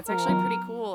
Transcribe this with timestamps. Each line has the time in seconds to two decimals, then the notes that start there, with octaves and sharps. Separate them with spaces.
0.08 A#4
0.27 F#3 B3 F4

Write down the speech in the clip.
It's actually pretty cool.